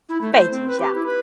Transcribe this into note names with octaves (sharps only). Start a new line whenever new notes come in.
E4
A3
C5
C4
B4
G4
E4
B4